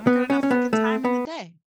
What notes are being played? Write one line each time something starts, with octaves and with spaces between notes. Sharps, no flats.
B3
C#4
C#4
B3
A3
B3